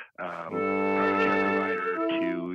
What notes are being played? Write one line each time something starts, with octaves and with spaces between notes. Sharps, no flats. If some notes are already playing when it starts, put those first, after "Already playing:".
G2 A4
E4